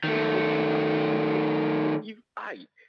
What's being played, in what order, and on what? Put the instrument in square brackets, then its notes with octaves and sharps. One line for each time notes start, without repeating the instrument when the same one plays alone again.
[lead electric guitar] D#3 A3